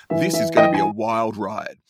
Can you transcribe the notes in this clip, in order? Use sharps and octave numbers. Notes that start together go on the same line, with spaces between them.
E3 E5
E3 E5
E3 D#5 G5
G#5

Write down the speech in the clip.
this is going to be a wild ride.